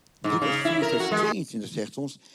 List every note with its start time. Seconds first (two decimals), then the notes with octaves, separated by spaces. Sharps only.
0.24 G#2
0.42 C#3
0.65 E4
0.82 A#4
1.00 F#4
1.12 G#3